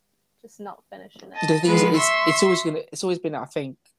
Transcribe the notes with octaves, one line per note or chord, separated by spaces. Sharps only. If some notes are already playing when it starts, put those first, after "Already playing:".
D#5 A5
F3 G#3 B3 B4
E5 C6 C#6 E6